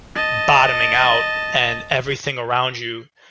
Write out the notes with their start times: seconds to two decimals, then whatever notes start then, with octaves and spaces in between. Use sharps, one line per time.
0.15 D#5 A5